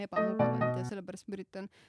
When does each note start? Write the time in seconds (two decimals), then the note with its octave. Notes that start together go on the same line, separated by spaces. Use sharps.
0.16 A3 D#5
0.39 B2 D5
0.61 B2 D#5